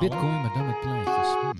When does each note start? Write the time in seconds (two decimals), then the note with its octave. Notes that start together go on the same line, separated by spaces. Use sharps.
0.12 F4 A#4
0.60 G#4
1.07 F#4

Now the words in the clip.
hoor. bitcoin, maar dan met plaatjes. Hm.